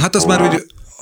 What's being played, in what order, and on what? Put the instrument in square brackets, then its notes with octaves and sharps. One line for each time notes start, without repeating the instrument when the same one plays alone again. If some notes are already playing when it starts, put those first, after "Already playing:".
[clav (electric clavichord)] E2 [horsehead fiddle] B3
[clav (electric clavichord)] C#3 G3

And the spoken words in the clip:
Hát az már úgy